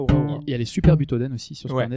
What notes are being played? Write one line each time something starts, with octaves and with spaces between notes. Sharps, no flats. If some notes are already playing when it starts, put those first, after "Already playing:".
D3
D#3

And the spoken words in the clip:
Aura, Aura. Il y a les Super Butoden aussi sur Ouais.